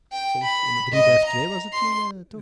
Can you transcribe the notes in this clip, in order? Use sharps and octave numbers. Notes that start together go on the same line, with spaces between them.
G5
B5
D#5
A#5
C6